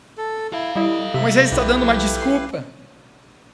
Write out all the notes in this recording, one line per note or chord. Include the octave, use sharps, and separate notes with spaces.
A4
E4 A4 F5
G3 E4 D#5
C3 E5
B1 E4 G4 B4
C7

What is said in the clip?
Moisés está dando uma desculpa.